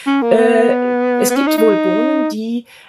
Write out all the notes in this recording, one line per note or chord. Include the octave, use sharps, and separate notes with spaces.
C#4
A#3
B3
B3
C#4
D#4
D#4